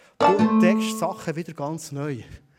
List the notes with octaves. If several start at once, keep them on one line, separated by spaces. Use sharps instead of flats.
D4 A4 A#4 D5 A5
A3 C5